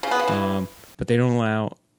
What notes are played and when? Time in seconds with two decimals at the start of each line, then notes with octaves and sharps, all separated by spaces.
0.03 C#3
0.11 B3
0.19 C#3
0.28 E3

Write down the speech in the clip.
Um, but they don't allow,